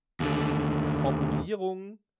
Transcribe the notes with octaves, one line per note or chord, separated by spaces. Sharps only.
D#2 D3